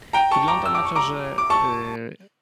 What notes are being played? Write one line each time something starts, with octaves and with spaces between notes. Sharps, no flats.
G5 A#5
A5 C#6
A#5 D6
E6
D6
C#6
A#5 D6
D6
A5 C#6